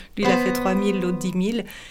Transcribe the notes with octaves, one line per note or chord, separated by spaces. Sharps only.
B3 C5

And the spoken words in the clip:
lui il a fait 3 000, l'autre 10 000.